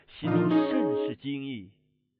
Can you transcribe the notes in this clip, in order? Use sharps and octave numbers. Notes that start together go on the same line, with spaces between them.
A#2 E3 F3 D4 D#4 F4
C#4 D#4 G#4 C#5